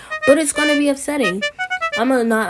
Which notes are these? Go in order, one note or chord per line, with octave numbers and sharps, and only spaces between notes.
D#5
D#5
D5
D#5
D5
F#5
F#5
E5
D5